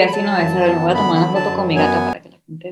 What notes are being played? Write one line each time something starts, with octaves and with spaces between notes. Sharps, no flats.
B5
F#3 A5
F#2
B3
D3 B5
B5
F#3
A5
F#2
B3 G#5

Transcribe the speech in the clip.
así no es. A ver, me voy a tomar una foto con mi gata para que la gente